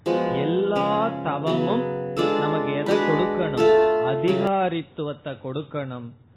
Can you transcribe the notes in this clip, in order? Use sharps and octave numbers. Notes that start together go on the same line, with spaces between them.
F3 G#3 B3 F#4
C#3 G#3 C#4
C#3 F#3 B3
G#3 D4 F4 A4
G#3 D4 F#4 B4
A3 F4 A4
C#3 F#3 A3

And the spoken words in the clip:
எல்லா தவமும் நமக்கு எதை கொடுக்கணும்? அதிகாரித்துவத்தை கொடுக்கணும்.